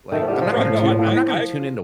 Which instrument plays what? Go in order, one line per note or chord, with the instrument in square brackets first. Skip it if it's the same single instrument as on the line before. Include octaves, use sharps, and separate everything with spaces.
[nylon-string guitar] D#3 [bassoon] A3
[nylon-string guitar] F3
[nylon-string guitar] D3 [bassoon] G3
[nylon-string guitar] C3 [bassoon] F3
[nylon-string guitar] A#2
A2
A2
A#2
[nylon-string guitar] A2 [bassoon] F3